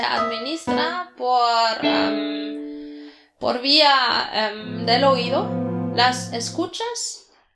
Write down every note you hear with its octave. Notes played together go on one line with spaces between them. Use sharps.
E5 D#6
B3
D4 A4 E5
A2 F3 B3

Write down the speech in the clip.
administra por, por vía del oído. Las escuchas